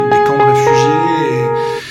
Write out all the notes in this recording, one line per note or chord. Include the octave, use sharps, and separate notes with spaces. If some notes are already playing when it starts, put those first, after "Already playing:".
Already playing: G#4 G#5
G#4 G#5
G#4 G#5
A#4 A#5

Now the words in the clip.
des camps de réfugiés,